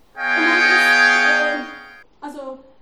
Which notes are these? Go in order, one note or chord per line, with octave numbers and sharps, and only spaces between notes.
B3 G#4 C#5 D#5 F5 G5